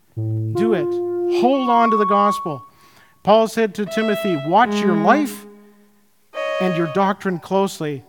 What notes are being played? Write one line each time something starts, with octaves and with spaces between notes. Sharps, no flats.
A2
F4
C#6
E5
G#3
C#5 D#5